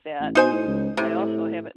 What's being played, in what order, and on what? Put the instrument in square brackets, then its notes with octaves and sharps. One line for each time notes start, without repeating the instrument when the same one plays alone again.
[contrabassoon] A1
[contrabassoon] B2 [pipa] D#4 C5 G#5
[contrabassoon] A2
C#2
[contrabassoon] A2 [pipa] C3